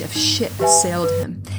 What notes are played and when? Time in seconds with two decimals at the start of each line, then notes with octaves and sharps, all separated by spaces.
0.15 D#4
0.60 G4 B4 E5 G#5
1.04 B4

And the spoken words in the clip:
of shit assailed him.